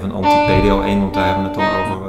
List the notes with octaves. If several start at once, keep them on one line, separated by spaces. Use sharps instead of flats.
D4
D4
D#4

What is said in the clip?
van anti-PDL1, want daar hebben we het dan over.